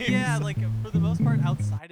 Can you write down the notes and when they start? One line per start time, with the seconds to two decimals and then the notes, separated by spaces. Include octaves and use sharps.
0.07 B2 F#3 G3 B3
0.27 D3
0.57 A2
0.93 E2 G2 E3
1.20 B2 D3 A3
1.59 G#2